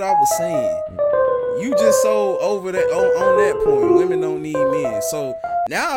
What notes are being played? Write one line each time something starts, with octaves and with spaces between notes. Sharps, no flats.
G#5
E5
D#5
D5
C5
B4
B4
D5
C#5
C5
B4
B4
C5
G#4
A4
G#4
F4
F#4
C5
B4
E5
F5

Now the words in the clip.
I was saying. Mm. You just so over that on, on that point. Women don't need men. So now